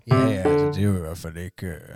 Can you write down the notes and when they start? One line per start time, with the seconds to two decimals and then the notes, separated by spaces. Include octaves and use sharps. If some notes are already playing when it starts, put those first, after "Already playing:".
0.11 C3
0.45 D3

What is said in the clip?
Ja, ja, altså det er jo i hvert fald ikke... Øh,